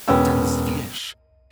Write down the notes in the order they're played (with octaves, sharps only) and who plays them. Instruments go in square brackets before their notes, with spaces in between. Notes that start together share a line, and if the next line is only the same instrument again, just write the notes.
[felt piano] E1 B3 C#4 G5 E6